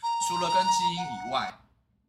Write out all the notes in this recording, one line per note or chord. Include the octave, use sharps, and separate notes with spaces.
A#5
F#5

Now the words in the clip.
除了跟基因以外，